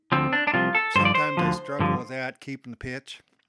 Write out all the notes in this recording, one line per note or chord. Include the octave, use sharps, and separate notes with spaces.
D2 D3 F3 C4
D4
D4
C2 C3 F3 F4
A4
G2 D3 F3 C5
D5
C5
D2 D3 F3
G2 D3 F3